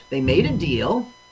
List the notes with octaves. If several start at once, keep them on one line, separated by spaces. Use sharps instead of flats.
A1 E2 D3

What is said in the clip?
They made a deal.